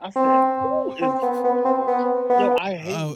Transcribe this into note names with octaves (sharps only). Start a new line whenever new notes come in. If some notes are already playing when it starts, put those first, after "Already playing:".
C4
C4
B3
B3
C4
B3
B3